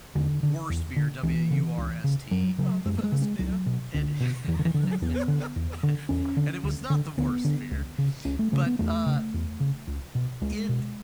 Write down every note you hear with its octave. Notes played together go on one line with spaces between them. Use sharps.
E2 D3
D3
E2
D3
C#2 E3
C#3
C#2
C#3
F#2 F#3
C#3 F#3
F#2 G#3
A3
G#3
C#3
G#3
C#2 F#3
B2
C#2 D3
B2
E2 E3
D3
E3
D3
F#3
E2 B3
D3
E2
D3
E2 C#4
D3
D2
D3
D2 B3
D3
C#2
C#3
C#2 C#4
A3
C#3 A3
B3
E2 A3
C#3
E2
C#3
C#2
B2
C#2 G#3
B2